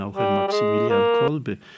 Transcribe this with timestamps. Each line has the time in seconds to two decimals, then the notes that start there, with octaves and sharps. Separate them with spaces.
0.15 G3
0.48 G3
0.51 G#3
0.90 A#3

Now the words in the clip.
Auch ein Maximilian Kolbe